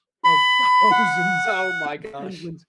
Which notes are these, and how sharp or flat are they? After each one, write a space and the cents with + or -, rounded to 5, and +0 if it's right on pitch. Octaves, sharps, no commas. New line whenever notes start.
B5 +20
F#5 -15